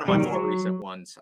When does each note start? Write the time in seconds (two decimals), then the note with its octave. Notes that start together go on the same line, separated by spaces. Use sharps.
0.08 G3
0.14 D#3
0.20 F#3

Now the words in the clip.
nice. of my more recent ones.